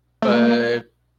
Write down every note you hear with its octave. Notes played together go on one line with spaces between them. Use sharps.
A3
G#3
A#3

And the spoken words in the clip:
é,